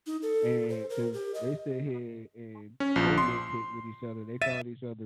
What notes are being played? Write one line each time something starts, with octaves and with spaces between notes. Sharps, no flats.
D#4
A4
C5
A#4
G4
D#5
C#4
A#1 F3
C6
E5 A6 D#7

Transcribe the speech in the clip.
and because they sit here and they nitpick with each other, they call each other